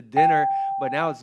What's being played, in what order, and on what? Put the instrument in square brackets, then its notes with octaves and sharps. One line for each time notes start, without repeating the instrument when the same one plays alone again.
[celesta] G5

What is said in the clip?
dinner, but now it's